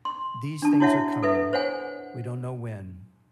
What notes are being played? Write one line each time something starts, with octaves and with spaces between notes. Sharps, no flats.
C6
D4 A5
E4 F#4 C#5 E5 F#5
A4 B4 E5
C5 C#5 F#5 G#5